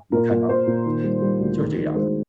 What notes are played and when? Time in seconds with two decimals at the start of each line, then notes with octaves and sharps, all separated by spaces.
0.12 A#2 A#4
0.31 A#2
0.49 A#2 C5
0.67 A#2
0.86 D#3
1.04 G3
1.22 G3
1.41 D2
1.59 D#3
1.77 D#3
1.95 G#3 C5